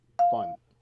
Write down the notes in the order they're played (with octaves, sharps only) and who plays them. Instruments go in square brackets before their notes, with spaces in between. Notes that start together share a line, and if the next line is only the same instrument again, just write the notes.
[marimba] F5